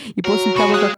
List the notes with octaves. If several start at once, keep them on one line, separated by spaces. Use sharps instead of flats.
F#3 A#4
B1 F#4 G#5 B5 C#6
G#3 G#4 F5 G5 D#6 F#6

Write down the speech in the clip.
И после того, как